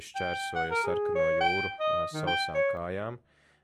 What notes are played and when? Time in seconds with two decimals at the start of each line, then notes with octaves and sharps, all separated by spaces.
0.15 G5
0.55 F#5
0.70 A#4
0.84 G#4
1.15 C#5
1.41 G5
1.80 D#5
2.13 D#3
2.27 G5
2.54 C#5